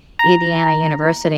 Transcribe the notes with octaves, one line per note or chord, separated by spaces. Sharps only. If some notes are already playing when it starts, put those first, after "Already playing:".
A#5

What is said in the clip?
Indiana University